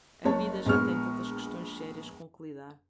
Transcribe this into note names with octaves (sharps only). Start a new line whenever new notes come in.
F#1 C#5 A5
A#1 G#3 B3 C#6 F6